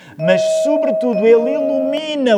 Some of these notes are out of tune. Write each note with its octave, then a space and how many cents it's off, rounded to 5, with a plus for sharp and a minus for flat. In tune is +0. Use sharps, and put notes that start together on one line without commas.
D#5 +45
D#5 +10